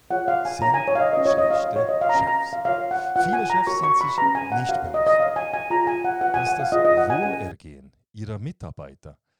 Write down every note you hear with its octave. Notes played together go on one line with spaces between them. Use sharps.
F4 G#4 C#5 F#5
F5
G#5
D#4 A#4 C#5 A#5
G#5
C#5
F5
D#5
C#4 F4 B4 D#5
C#5
D#5
F5
F#4 C#5 F5
C#5
D#5
F5
A#5
C#4 F#4 A#4 C#5 G#5
A#5
F5
F4 A#4 C#5 F5
F#5
F4 B4 F#5
G#5
A#5
F#4 A#4 C#5 C#6
C#6
B5
C#4 G#4 B4 A#5
G#5
F#5
F#4 A#4 C#5 F5
D#5
D#5
F#4 C#5 F5
G#5
G#5
F4 G#4 C#5 A#5
G#5
F#5
F4 B4 F#5
G#5
F#5
F5
F4 G#4 B4 D#5
D#5
F#5
G#5
C#4 G#4 B4 G#5